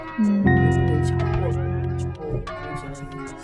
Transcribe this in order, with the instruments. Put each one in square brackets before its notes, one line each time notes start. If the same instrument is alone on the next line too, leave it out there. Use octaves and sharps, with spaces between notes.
[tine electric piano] B1 F2 C3 F4 F#5 A#6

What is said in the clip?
嗯你不能强迫别人，就变成